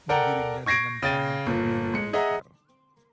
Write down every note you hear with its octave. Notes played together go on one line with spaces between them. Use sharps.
A4 A#4 D5 F#5 G5 A#5
C#6 G#6 A#6 C7 D7
C#3 G5 A6 D#7
G1 A#2
G#3 C#7
G#4 D#5 E5 F#5 A#5